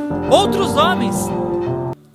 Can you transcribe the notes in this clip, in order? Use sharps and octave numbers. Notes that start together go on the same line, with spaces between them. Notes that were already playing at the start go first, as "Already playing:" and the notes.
Already playing: D4
F1
F1
A#3
G2
G3
A#2
F1
F2
F3
C3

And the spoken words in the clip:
Outros homens,